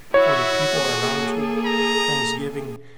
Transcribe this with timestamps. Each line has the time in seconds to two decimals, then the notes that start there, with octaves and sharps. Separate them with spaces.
0.14 E4 F#4 C#5 E5
0.73 A#3 G#4 A4
1.65 A#5